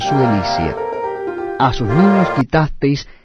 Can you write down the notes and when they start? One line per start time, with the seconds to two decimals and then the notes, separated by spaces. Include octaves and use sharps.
0.01 C3 G3 A#3 G5
0.24 F5
0.47 G5
0.62 A4
0.77 A#4
0.92 A#4
1.04 G4
1.15 G4
1.27 F4
1.38 G4
1.84 A2 G3 A#3 F4 G4
1.99 F5
2.14 D#5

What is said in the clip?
su delicia. A sus niños quitasteis